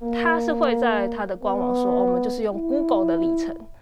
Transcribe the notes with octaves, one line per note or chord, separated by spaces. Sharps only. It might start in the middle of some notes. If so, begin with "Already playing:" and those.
Already playing: A#3
B3
E4